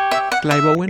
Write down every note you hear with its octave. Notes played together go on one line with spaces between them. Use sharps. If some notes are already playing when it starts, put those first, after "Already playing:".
Already playing: G4 C#5
E5
F#5
E5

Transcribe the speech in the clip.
Clive Owen.